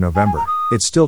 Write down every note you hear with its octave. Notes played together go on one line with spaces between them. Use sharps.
G#5
G#5
A#5
D#6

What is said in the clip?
November, it's still